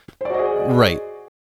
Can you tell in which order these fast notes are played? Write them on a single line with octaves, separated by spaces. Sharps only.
C5 D5 F#4 D#5 G#4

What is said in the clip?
Right.